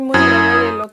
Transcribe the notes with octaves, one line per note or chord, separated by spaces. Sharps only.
F#2 E4 D#6 G#6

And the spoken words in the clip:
muy breve de lo